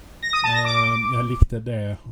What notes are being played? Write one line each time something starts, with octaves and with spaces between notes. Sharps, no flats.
A#6
D#6
A5
A#6
D6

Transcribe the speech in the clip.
Jeg likte det,